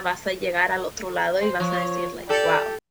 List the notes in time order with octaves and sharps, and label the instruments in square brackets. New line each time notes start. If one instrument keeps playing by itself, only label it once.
[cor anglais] C5
[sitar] F3 [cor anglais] C#5
[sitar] G4 A4 [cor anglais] D5